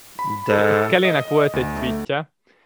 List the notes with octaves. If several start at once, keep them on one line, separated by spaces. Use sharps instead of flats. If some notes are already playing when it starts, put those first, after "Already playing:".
B5
A4
D#5
D2
A3